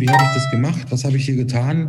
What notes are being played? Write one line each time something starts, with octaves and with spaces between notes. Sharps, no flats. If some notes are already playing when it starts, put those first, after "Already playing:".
G5
A#5
E5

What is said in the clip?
Wie habe ich das gemacht? Was habe ich hier getan?